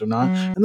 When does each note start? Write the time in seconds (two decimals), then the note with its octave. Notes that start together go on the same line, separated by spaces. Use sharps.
0.20 F#3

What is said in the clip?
or not and